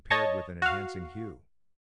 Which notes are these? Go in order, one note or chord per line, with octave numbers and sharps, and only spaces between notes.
C#5 D#5 A5 C#6
F#4 F5